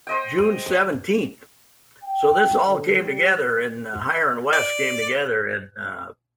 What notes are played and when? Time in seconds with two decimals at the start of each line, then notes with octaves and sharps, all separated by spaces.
0.07 C5 D#5 G5
2.03 G5
2.65 D3
2.99 G3
4.53 D5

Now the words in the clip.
June 17th. So this all came together, and uh, hiring Wes came together in uh,